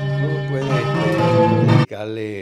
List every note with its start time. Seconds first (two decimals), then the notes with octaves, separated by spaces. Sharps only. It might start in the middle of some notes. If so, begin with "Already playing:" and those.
Already playing: C#3 G3
0.61 A3
0.69 D3 G3
0.94 E3 F3
1.14 F3
1.18 A#2 E3
1.36 A2
1.52 A#2
1.61 D3
1.68 C#3 E3